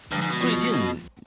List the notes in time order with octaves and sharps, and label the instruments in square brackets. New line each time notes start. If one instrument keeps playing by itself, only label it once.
[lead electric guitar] G2 [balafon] D3 F3 G#3
[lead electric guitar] G#2
B2
[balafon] F3 B3 F4 B4 D5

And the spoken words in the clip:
最近